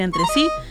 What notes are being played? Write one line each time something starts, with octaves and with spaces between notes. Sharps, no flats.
C#6
C6
A#5
D#5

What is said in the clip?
entre sí,